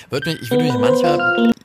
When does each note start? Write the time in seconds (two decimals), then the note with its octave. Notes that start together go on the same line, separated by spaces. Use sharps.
0.22 G6
0.51 B3
0.70 B4
0.85 C5
1.04 F4
1.19 F6
1.38 A#3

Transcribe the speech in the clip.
Würde mich, ich würde mich manchmal